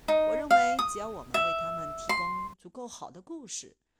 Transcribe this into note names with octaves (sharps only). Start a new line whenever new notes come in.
D#4
F5
D#6
E5
C6